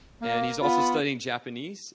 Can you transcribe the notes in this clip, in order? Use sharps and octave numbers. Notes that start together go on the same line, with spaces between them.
A#3
B3 F4 B5